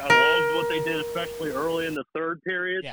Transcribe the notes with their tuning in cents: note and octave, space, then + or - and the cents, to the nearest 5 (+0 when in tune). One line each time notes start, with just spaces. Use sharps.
A#4 +20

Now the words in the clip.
I loved what they did, especially early in the third period Yeah.